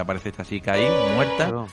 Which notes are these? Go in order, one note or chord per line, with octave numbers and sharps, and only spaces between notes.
C#4 A#4 B4 D5 D7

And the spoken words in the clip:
aparece esta chica ahí, muerta.